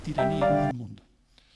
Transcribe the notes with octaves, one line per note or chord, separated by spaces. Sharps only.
G3 E5 G5
D5 F5
D3